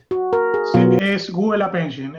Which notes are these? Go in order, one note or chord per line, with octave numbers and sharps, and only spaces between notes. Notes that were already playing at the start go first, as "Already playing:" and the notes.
F#4
A#4
G#4
B2 F#3 B3 F4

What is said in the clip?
Sí. Es Google App Engine.